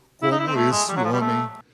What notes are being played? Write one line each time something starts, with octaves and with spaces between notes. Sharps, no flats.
E4
D#4
E4
C4
A3
G#3
G3
F#3
F3
G3
A3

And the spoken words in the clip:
como esse homem,